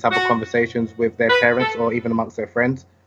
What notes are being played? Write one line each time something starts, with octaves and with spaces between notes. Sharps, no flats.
F#4
B4
A4